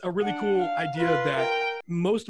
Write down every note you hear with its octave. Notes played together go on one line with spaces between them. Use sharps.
D4 F#5
F5
F4 B4
A#4 G5